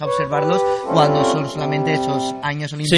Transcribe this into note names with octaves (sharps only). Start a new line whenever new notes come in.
B4 C#5
G4 B4
G3 A3 C4 C#4 F4 A4
C3 G3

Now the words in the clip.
a observarlos cuando son solamente esos años olímpicos.